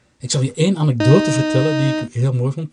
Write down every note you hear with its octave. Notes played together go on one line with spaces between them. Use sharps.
D#4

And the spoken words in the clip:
ik zal je één anekdote vertellen die ik heel mooi vond.